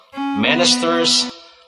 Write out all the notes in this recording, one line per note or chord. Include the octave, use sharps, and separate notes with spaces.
C#4
B3
B3